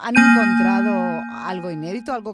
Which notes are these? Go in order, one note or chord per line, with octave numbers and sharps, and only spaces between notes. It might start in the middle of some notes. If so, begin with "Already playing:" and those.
A#3 G#5 G6 D#7